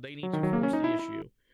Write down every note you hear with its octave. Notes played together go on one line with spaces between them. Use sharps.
F#3
D#3
F#3
A#3
C#4
D#4
E4
E4